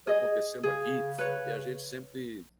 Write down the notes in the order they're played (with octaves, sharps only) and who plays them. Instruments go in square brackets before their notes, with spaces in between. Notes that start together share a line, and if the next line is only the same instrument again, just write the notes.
[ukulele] G#4 D#5
[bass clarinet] C#3 [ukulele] G#4
[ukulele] B4 C#5